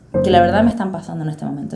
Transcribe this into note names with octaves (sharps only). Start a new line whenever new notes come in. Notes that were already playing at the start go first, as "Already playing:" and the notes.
F#1 C5
F#1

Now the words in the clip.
que la verdad me están pasando en este momento.